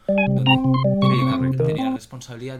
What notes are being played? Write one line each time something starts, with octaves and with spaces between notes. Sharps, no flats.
G3
G#5
C3
C4 A#5
C3
C6
G3
C3 C#6
C4
C3
D#3
C4